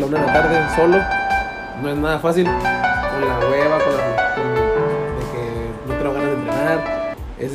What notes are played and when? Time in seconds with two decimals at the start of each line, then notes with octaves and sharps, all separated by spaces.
0.16 E2 B2 F#3 A5
0.27 G5
0.35 F#5
0.54 G5
0.73 A5
0.92 G5
1.11 G5
1.30 G5
2.45 B2 F#3 A5
2.65 G5
2.84 F#5
3.03 D5
3.22 B4
3.41 C#5
3.60 D5
3.80 C#5
3.99 E5
4.18 F#5
4.37 A4
4.56 A4
4.75 E2 D3 G3
5.90 D4
6.19 D4
6.48 E4
6.67 D5
6.86 E5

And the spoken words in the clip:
la 1 de la tarde solo. No es nada fácil con la hueva, con la con de que no tengo ganas de entrenar. Es